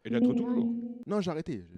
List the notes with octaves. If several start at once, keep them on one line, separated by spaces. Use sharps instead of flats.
A#3
B3
A#3